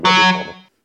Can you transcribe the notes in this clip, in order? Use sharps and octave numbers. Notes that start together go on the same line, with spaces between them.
F#3